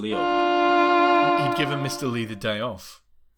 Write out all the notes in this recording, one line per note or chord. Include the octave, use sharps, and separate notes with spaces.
D4 F4